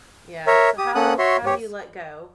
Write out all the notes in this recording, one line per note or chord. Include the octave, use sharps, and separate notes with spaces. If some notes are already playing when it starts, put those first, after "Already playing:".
A#4 C#5 E5
G4 D#6
A#3 C#4 A4 F#5 D#6 F#6
F#4 C#5 E5 C6
G4 C#5